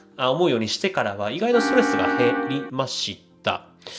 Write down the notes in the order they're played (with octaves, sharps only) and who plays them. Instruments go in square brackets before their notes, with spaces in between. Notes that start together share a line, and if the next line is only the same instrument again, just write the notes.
[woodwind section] A#3 C#4 D4 F#4 G4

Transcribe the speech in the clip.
あ思うようにしてからは、意外とストレスが減りました。